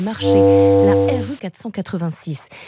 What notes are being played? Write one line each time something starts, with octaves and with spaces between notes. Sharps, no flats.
G2